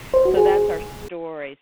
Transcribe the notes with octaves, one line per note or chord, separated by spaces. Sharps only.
C5
F#4
G#4